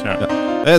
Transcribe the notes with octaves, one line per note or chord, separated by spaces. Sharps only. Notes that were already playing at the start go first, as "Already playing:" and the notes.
Already playing: C4 D4
D4
C4 D#4
F4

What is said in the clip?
Ja. Ja. ja.